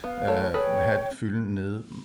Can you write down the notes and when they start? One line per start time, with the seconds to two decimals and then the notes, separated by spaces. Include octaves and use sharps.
0.04 B3 F5
0.27 E3 A3 C#5
0.54 G#4 A4 B4 C#5 G5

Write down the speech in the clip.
øh, have fylden nede